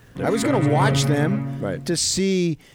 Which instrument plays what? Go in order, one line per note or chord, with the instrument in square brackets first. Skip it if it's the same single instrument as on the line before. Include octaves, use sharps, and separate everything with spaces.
[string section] A#2 C#3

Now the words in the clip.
I was going to watch them Right. to see,